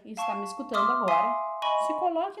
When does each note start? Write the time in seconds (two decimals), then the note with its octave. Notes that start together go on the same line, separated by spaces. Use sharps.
0.17 F5 A5 C#6
0.73 E5 C6 D6 D#6 F6
1.08 E5 F5 G#5 C6 D#6
1.62 D#5 G#5 B5 C#6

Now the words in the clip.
e está me escutando agora, se coloque